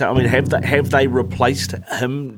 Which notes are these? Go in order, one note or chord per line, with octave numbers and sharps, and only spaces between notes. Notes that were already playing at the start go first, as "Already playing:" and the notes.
F#2 B2 D3 F3